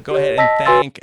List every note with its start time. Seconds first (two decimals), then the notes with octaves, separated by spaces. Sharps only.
0.11 G4 C#5
0.37 D#5 A5 E6 A#6 B6
0.65 F#4 B4 G#5 C6 E6 A6